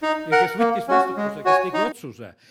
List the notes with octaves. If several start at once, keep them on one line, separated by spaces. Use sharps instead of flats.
D#4
A#4 F#5
A#3
C#4 F#4
G#3
F#4 C#5 G#5
D#4